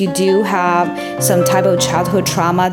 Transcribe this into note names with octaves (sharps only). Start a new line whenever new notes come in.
C#4
A5
F4
G3
D4
D5
C3
E6
E2
G2
D#3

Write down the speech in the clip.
you do have some type of childhood trauma